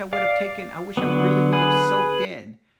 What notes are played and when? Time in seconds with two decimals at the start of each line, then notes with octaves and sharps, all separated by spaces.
0.13 D5 F5
0.97 D3 F#3 B3
1.53 G#4 B4